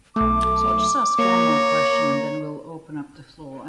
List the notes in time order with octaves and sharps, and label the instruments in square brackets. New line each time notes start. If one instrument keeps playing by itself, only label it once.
[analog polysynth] B1 A3 [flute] D6
[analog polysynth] A#3 A#5 [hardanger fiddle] C#5